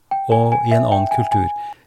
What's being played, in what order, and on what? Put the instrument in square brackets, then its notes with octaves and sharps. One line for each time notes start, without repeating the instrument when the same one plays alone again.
[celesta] G5
G#5
G#5
E5
G5
G#5
G#5